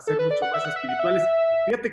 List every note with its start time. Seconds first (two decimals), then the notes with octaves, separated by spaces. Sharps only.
0.07 A4
0.19 B4
0.31 D5
0.42 F#5
0.54 E5
0.65 F#5
0.76 E5
0.89 F#5
0.99 E5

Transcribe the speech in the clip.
ser mucho más espirituales. Fíjate